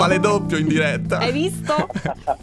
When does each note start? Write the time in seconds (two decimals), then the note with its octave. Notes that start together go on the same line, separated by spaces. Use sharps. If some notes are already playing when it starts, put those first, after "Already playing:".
Already playing: A2 E3 G3
0.11 D4